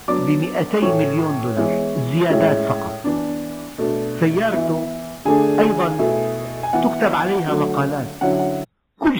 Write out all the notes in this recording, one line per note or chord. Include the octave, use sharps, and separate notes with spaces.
F#3 B3 D4 D5 D6
A2 E3 A3 C#5 C#6
E3 G#3 B3 E4
A2 G#3 C#4 E4
E3 B3 D4
B2 A3 D4
E3 B3 E4
D3 A3 D4 G#4 G#5
B2 A3 E4
G#5
E3 B3 E4 F#5
D3 F#3 A3
D3 F#3 C#4 E4 F#5
F#5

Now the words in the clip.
بمئتي مليون دولار زيادات فقط. سيارته أيضا تكتب عليها مقالات كل